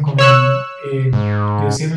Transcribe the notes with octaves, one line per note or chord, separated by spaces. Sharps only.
C#5 E6 F#6
G#2